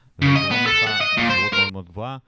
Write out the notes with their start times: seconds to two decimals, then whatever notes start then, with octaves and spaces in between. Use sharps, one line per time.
0.22 C#3
0.35 D#5
0.51 B3
0.66 A4
0.87 F#5
1.01 D#5
1.18 A#2
1.30 C5
1.53 A#4